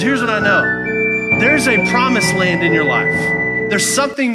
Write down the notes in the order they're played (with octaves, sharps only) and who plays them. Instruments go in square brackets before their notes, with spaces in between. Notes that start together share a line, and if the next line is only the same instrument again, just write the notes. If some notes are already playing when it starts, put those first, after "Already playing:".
Already playing: [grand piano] E1 D3
[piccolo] E6
F#6
E6
[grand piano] B1 [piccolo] F#6
[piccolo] A6
[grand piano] A3 [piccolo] D7
[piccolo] D7
[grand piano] B1 [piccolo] D7
[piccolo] D7
[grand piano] F#3 [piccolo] D7
[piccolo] B6
D7
[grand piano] E1 [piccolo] B6
[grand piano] D3
B1
A3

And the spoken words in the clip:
here's what I know. There's a promised land in your life. There's something